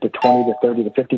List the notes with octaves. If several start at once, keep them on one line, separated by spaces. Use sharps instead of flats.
D#5 F#5 A5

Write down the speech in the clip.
to 20 to 30 to 50